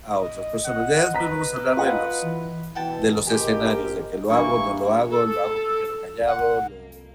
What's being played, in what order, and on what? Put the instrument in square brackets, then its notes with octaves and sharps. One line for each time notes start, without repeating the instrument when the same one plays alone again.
[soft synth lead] D#5
[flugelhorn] F#5
[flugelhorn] B4 [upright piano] A#5 B6
[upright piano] F4 F#5 [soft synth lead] D#5
[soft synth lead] E3
[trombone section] B2 E3 E4 [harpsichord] F#5 G5 A5
[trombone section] A#1 A#4 [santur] G#3 A#3 [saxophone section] G4 [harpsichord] G#5
[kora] G2 E3 A#3 [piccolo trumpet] C#6
[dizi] A4
A4
F#5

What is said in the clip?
a otras personas. Ya después vamos a hablar de los, de los escenarios, de que lo hago, no lo hago, lo hago, me quedo callado, lo